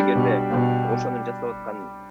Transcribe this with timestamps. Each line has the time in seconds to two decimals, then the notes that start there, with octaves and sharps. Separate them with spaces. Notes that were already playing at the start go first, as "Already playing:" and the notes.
Already playing: G3 D4 G4 D5
0.15 B2
0.50 B2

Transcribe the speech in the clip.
Эгерде ошонун жасап аткан